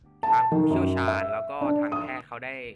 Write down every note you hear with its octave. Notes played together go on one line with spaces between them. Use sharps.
A5
D#3
F#2
E5
D4
D#6